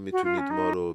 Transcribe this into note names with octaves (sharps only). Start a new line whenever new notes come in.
F#4
F4
C#4
D#4